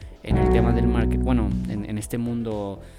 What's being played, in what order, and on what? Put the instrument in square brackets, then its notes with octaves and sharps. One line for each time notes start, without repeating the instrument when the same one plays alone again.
[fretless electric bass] B1 F#3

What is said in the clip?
en el tema del marketing, bueno, en, en este mundo